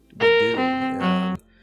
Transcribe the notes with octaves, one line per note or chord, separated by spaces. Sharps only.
A#4
C4
F#3